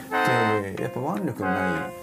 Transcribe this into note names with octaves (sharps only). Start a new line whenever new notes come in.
C4 D#4 A4 C5 F#5
C#4 G#4 C5 F#5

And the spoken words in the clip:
でやっぱ腕力のない、